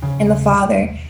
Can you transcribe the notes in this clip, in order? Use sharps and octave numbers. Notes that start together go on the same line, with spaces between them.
C#3